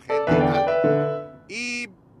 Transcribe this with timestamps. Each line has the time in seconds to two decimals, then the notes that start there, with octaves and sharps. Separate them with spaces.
0.09 A4 D5
0.27 E2 D3 B4 E5
0.40 D5 G5
0.54 D5 G5
0.67 B4 E5
0.84 D3